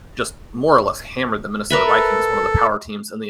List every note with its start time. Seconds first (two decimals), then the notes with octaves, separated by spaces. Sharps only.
1.70 A#4 B4 E5
1.86 A4